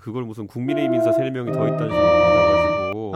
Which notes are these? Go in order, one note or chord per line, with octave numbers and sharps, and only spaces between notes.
E4 F4
C3 D#3 D#5
E2 F3 D#4 D5 A#5